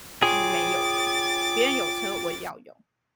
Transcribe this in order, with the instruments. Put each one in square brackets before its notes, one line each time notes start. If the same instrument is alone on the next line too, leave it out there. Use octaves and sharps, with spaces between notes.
[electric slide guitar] F4 C#5 G5 [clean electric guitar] G#4 [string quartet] D6 A6